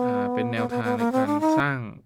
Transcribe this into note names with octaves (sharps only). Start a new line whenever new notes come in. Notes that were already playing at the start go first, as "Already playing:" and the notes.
Already playing: B3
B3
B3
B3
A#3
C4
D4
D#4